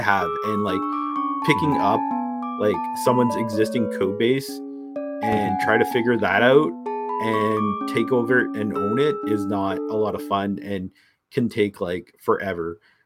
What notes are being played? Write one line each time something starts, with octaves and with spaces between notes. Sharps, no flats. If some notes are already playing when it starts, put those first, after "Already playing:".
D6
G#4 E6
C#6
D4 E6
C#6
D6
C#4 C#6
A5
B5
C#4
G#5
A5
B3 G#5
D6
B3
A5
A5
A3 B5
D5
A3 C#5
B4
G#4
C#4
C#4 D5
G#5
F#5
C#4
F#5
G#5
B3 A5
B3
G#4 A5
B5
A3 C#6
D6
C#4
C#4
G#4 E6
D4
A4
D4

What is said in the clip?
have, and like picking up like someone's existing code base and Mhm. try to figure that out and take over and own it is not a lot of fun and can take like forever.